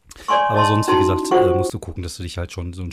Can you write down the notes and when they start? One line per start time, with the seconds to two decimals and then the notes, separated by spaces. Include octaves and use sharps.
0.28 C#5 D5 G#5 C6 C#6
0.54 C#5 D#5 A5 C6
0.88 C#4 D#4 E4 F#4 A5 C6
1.31 F4 F#4 C5 F#5 C#6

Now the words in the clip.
Aber sonst, wie gesagt, äh, musst du gucken, dass du dich halt schon so ein